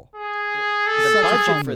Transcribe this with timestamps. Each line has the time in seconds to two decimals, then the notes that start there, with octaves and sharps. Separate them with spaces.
0.16 G#4
0.87 A4
1.22 G#4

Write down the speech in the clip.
the such budget for movie.